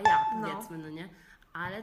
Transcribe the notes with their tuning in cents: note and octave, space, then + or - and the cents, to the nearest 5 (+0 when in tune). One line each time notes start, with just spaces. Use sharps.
A5 -15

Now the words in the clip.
ja, No. powiedzmy, no, nie? Ale